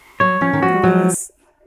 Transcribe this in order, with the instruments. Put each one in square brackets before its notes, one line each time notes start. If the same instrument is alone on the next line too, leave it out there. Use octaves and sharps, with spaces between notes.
[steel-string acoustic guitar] F#3 [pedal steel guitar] C#5
[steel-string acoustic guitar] F3 [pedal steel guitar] C#4
[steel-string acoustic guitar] D#3
[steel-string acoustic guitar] F3 [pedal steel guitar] F#4
[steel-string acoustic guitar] F3 [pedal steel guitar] F#3